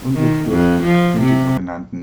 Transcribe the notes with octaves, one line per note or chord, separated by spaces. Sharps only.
D#3
F2
F3
C3